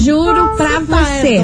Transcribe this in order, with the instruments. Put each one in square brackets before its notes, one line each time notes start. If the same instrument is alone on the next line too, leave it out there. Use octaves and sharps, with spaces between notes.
[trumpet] A4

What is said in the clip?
Juro pra Você tá é você.